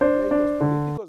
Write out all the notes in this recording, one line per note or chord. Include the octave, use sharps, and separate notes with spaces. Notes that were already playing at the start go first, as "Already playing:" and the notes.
D4 C5
D4
D3